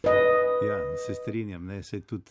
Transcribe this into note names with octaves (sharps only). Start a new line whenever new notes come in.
B4 D#5